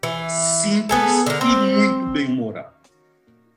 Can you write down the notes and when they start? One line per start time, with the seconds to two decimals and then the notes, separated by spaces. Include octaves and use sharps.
0.03 E3
0.89 B3 G#4 A4
1.26 D3 A#4
1.41 C4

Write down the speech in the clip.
simples e muito bem humorado.